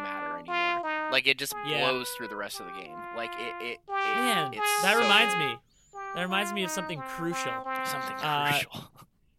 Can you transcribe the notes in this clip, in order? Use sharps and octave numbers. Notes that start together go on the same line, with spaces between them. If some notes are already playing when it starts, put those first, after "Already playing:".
Already playing: D4
F4
D#4
G#4
B4
G4
F4
G4
G#4
G#4
G4
F4
D#4
C4
C4
C4